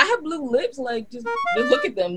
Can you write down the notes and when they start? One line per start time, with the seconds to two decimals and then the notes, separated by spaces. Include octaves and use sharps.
1.26 A#4
1.36 C#6
1.46 F5
1.56 D5